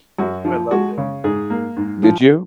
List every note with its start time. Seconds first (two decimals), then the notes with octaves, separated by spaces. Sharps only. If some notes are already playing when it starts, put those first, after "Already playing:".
0.18 F#2 F#4
0.45 F3
0.71 G#3 F#4
0.98 C#3
1.24 G#2 G#4
1.50 A#3
1.77 G#2
2.03 F3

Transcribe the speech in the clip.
I loved it. Did you?